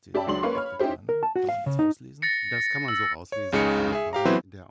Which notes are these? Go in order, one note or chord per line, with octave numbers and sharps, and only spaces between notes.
C#4 G4 D5 E5 A5 B5
C#2 F#3 D4 C6 F#7
A#3 C#4 B4 F5 C6 C#6
C#5 B5 F6
C#4 D#4 E4 G4 C5
A#4
A5
F#4
F5
C#3
D#4
A6 A#6 C#7
E6
C#5
C#2 C#3 G#3 D#4 C#7
G#4 E5
G4 F5 A#5
E3 F#3 B3 C4 E4 C5